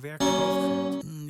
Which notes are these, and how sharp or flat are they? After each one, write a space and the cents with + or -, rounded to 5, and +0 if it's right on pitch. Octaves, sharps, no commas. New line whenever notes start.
F#3 +40 A#3 +20 C#4 +0